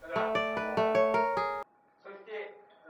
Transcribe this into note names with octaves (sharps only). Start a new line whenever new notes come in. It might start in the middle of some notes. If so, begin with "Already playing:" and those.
A3
D5
B4
A3
C#5
A#4
G#4